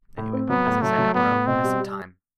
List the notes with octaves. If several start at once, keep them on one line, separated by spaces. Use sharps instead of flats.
A2
C4
F#3 B3
A2
F#3 A3
F#3
A2 B3
A2
B2 C4
G3
G3